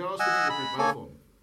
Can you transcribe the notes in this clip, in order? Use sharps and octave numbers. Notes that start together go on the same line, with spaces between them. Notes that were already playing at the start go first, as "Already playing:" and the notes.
D#5 F#5 G#5 E6
B5
A#3 A4 C#5 G#5